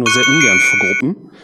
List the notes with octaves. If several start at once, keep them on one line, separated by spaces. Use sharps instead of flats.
C#6 F#6 C#7 D#7
C#7 D#7
C7 D7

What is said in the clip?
nur sehr ungern vor Gruppen.